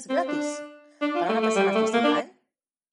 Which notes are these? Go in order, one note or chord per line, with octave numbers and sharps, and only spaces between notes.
C4
D4
D4
F4
A3
A3
G3
A3
A#3
D4